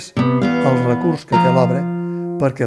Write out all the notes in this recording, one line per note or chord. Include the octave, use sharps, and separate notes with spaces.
C3 B3
E2 B3 F5
F3 F4 A#5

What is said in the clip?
és el recurs que té l'obra perquè